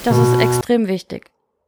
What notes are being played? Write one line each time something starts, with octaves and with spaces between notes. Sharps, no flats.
B2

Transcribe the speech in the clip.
Das ist extrem wichtig.